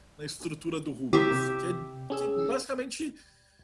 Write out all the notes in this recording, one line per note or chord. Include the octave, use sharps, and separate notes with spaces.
G4 E5 A#5 C6 D#6
C3
C#4 G#4 E6